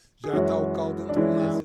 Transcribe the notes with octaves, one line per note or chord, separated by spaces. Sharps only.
G#4
F#2 E3 G#3 C#4 F#4
D4
F#2 E3 G#3 C#4 E4